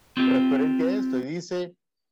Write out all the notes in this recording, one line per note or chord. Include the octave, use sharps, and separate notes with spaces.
C4 F4 G4